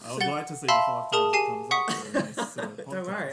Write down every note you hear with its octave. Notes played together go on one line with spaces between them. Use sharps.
F#5 A6 G7
E5 F5 A5 B5 C6 E6
G#4 A#4 A5 D#6 F7
G4 G#5 C7 D#7 E7
F#5 C#6 D#6 B6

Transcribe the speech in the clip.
I would sort of- like to see the five times it comes up. this, uh, Don't worry.